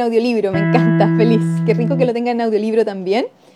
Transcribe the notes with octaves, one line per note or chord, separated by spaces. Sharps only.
E3 E4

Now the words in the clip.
audiolibro. Me encanta, feliz. Qué rico que lo tenga en audiolibro también.